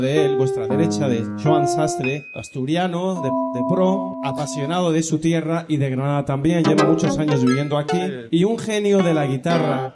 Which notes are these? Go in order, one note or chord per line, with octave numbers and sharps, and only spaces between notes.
G4
G#2
F4
D#7
C4 E5 B5
G3 G#3 E4
E4 G4 G#4 C5 E5 D#6
G3 C#4
C4 A#4
E6 G#6 C7
A4 F#5
F#4
C3 B3 D#4 G#5 D6